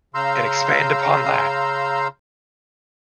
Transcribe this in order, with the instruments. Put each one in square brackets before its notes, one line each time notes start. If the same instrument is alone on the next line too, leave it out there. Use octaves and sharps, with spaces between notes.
[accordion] C#3 F5 A#5 C6 E6 G6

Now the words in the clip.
and expand upon that.